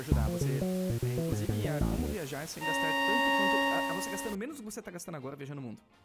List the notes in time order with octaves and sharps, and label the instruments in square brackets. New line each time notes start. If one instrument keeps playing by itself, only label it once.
[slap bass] C#2
F3
C#3
F#3
A#2
B2
E3
G#2
G#2
D3
A1
D2
[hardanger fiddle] C#4 A#5